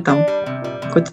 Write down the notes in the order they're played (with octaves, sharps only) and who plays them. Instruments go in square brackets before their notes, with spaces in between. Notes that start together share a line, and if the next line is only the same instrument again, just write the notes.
[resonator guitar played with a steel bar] D4
G3
C3
G3
C3